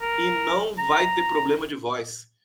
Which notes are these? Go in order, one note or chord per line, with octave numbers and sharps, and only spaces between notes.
A#4
A#5